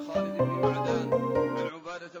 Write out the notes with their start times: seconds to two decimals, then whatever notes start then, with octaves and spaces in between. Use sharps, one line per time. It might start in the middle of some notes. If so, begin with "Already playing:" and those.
Already playing: D4
0.15 G3 D5
0.39 C3 C5
0.63 C3 G#4
0.87 A#3 A#4
1.12 A#3 C5
1.35 D4 A#4